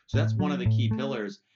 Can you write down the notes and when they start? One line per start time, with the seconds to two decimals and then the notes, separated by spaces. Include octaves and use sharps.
0.14 A2
0.39 F#3
0.66 A2
0.91 A3